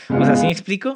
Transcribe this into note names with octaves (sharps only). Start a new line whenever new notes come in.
C#3 G#3 B3 F4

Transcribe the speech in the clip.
o sea, ¿sí me explico?